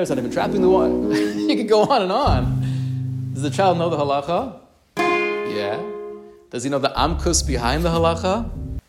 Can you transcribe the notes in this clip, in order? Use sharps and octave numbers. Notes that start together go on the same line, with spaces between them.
D1
E1
B1
G#2
G#2
G#2 C3
G#3 F4
D#1 C#2 G#2
C2 D#3 G#3 B3
B1
F2 A#3
D#1
A1 D2 D3 C4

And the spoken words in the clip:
It's not even trapping the water. you can go on and on. Does the child know the halacha? Yeah. Does he know the amkus behind the halacha?